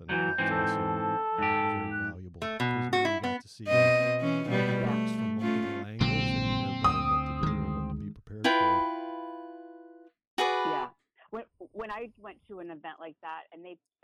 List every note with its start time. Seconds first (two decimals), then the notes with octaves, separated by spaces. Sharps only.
0.09 E3 F#3 G6
0.38 G#2 E3 C4
0.51 A4
0.87 A5
1.38 G#2 G4
1.92 F#6
2.42 A3
2.60 B2
2.93 F#4
3.05 E4
3.24 B3
3.68 B2 C4 D#5
4.20 E3 C#4
4.50 B2 G3 B3
4.82 A3
5.41 A3 C#4 F4
6.01 A#1 A#2 D3 E3 F#3 G#3 C4
6.84 D2 D#6
7.43 D#3 G#3
8.44 E4 F4 B4 G5
10.38 F#4 G#4 B4 D5